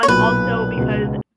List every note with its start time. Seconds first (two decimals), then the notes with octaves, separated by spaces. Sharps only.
0.03 C#5
0.08 B1 A#2 F#3 B4
0.77 C#2 B2 G#3